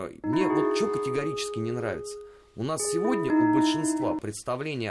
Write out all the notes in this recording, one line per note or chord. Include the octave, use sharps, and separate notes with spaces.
D#4
E4
F#4
G#4
G#4
E4
D#4
E4
D#4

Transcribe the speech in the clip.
мне вот что категорически не нравится. У нас сегодня у большинства представление